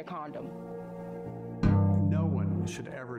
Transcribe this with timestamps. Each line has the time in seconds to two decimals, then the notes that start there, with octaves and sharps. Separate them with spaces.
1.63 G2 E3